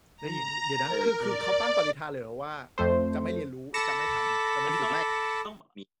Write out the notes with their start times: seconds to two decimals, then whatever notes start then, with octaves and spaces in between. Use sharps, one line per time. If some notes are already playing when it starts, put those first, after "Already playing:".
0.17 A#5
0.83 A#4
1.17 D5
2.78 F2 A3 C5
3.74 A4 B5 D6 A#6 C#7 E7